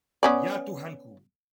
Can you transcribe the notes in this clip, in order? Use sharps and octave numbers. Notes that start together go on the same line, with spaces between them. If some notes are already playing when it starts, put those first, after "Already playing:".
B3 C#4 D5